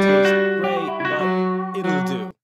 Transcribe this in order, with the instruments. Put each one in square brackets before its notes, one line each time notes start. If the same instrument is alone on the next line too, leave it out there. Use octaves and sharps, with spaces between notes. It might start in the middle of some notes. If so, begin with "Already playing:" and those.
Already playing: [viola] G3
[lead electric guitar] D4
F#4
G4
F#4
E4
E4
F#4
[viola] F#3 [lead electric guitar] F#4
[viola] F#3